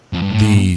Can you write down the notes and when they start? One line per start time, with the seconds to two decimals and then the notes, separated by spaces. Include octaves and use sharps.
0.13 F2
0.22 G2
0.31 A2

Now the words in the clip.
the